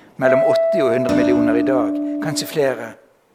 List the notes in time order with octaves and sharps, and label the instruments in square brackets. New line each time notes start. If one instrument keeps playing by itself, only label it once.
[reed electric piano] E5
[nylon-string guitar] D4